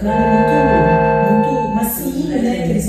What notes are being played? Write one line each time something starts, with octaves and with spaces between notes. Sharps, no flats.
D#3 A3 C5 A5